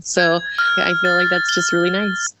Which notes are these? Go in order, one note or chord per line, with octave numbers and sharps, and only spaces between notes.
G#6
F6
A6
G7